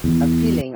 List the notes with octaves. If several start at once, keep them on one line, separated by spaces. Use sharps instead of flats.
E2